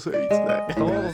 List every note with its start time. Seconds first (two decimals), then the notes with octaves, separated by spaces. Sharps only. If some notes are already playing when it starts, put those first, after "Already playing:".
0.14 D5
0.31 G#3
0.49 D#5
0.77 A2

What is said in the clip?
6. Todos los